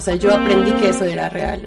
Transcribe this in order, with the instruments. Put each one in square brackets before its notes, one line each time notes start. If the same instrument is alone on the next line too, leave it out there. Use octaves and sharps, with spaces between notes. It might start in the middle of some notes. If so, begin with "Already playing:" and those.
[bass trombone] A#3 [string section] C4